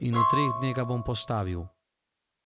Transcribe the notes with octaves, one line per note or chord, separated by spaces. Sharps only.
C#5 E5 C6